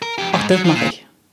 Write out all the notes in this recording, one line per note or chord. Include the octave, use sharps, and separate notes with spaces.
A#4
F2 G4
G#2
F#3
F3
A#2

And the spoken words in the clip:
ach, das mache ich.